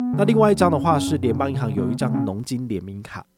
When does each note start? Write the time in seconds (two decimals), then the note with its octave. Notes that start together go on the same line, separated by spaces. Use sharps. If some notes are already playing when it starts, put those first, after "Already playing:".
Already playing: B3
0.13 D3
0.37 D2
0.60 F#2 C#4
0.84 F#2
0.91 C#4
1.07 F#2
1.23 D4
1.30 C#3
1.54 C#3
1.77 C#3 B3
2.00 C#3 A3
2.14 C#4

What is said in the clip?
那另外一张的话是联邦银行有一张农金联名卡。